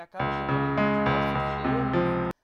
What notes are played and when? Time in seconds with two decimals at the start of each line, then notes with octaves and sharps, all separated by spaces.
0.20 C#2
0.49 C#3
0.77 G#3
1.06 C#2
1.35 C#2
1.65 C3
1.93 F3